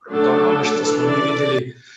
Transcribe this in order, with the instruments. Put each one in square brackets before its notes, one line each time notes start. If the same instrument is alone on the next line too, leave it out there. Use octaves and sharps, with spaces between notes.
[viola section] D3 F#3 A3 D4 A4
E3 D4
D5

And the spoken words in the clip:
Prema tome, ono što smo mi videli